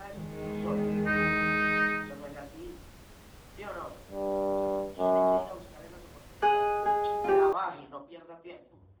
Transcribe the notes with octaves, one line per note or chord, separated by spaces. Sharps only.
E2 D#3 G#3
D#4
G2
F#2
G#4 D#5 F#6
G#4
F4 G4